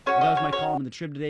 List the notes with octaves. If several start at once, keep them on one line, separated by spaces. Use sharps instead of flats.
C#4 F#4 C#5
D#5
C#5
C#5